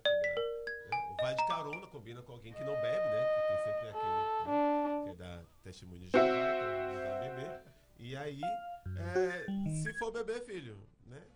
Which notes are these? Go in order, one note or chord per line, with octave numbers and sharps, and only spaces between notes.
D5
B6
A#4
G#6
G#5
D#5
A#5
D6
D7
D#5
A4
D4
C4 F#4 E5
F5
F#2
F#4
A6
G3
D#3
G#6